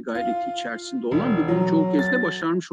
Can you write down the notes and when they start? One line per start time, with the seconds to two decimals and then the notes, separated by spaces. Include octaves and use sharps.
0.15 F4
1.11 E1
1.48 F#3
1.99 A6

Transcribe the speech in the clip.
gayreti içerisinde olan ve bunu çoğu kez de başarmış